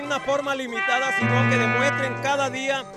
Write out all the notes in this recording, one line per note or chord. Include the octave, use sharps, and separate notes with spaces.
G4
A#2 B3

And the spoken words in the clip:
una forma limitada, sino que demuestren cada día